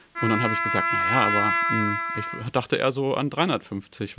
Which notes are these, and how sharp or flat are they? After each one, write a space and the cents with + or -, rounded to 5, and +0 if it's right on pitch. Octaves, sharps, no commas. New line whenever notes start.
E4 +35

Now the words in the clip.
Und dann habe ich gesagt, naja, aber mh, hm, ich dachte eher so an 350,